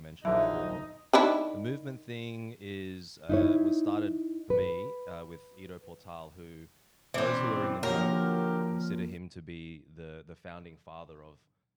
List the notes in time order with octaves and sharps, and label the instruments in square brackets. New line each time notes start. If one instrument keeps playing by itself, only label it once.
[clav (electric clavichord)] A#1 D3 E3 [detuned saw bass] F#3 [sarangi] D#4 [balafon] E5
[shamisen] D#3 D4 E4
[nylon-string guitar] D#4 E4 C#5
B4
[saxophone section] B2 C#4 D5 [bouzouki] E3 C4 [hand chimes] C5
[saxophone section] D3 F#3 G4 [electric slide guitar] F3 A#3 [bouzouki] A#4 [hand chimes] C#5